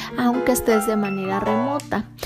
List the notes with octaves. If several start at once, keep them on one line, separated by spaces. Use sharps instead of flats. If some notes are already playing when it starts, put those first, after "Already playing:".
A#3
F4 G#4 B4
F5 G5 E6 F6
E7
A5 C#6
C#5 E5 F#5 G5 A5 B5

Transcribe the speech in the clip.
aunque estés de manera remota.